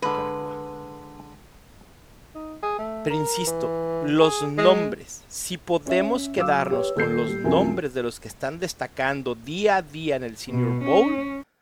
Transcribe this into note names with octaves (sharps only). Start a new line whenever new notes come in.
D3 G#3 B4
D#4
G#4
A3
A#4
E3
G#4
G#3
C#4 C#5 E5
F#3 F5 D6 E6
G4 B4 C#5
D#1 A4 G6 C7
G3
C2 F#2 F3 A#4 G#5
B2
C#4